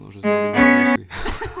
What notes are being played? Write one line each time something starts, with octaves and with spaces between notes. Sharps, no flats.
G#3
B3 C#4